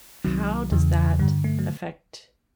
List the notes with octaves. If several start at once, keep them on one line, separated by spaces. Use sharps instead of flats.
C2 C3 D#3 F#3
E2 C#3 E3
G2 D3 G3
A3
F#3